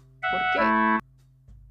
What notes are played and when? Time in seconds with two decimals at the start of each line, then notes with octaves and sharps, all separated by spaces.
0.23 E5 F#5
0.57 A3 E4